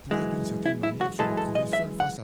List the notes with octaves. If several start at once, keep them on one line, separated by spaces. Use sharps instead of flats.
F#2 E3 G#3
E4
E4
F#4
F#2 E3 G#3 A4
A4
D#5
E5
F#5